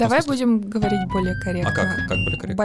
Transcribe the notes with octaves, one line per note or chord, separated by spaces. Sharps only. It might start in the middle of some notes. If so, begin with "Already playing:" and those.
E1 C3 G3 F#5
B1 E2 B5
G1 F2 G6
F#2 D3 G3 G#6
A#1 F2 C4
G1 E2 F7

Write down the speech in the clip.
Давай будем говорить более корректно. А как, как более корректно?